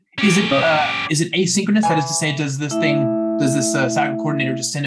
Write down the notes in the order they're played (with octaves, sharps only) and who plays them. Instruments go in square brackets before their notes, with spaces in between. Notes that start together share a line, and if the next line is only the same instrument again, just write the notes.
[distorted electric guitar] C#4 G4
[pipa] E3 G#5
[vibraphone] A3 E4 E5